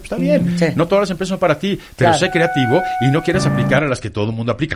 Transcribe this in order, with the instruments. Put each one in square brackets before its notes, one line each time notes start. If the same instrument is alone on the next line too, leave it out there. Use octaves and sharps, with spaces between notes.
[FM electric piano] F3
[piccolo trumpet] F#5
[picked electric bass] C#3 G3 [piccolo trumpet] D5